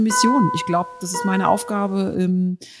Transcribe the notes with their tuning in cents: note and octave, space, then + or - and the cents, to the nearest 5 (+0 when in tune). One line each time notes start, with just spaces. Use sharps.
B4 +25
B4 -45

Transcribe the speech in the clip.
Mission. Ich glaube, das ist meine Aufgabe, ähm,